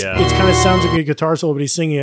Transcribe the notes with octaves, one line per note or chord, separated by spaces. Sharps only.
D#2 A#2 F#4 C6